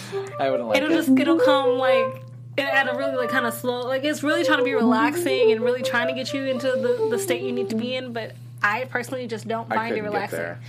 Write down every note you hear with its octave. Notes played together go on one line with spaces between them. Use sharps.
G4
D5
D5
C5
E4
C4
E4
B4
C5
B4
C5
E5
D5
D5
E5
D5
D5
C5
B4
A4
A3
B3
D4
F4
G4
B4
A4
B4
C5
E5
D5
C5
D5
C5
B4
A4
G4
F4
G4
G4
A3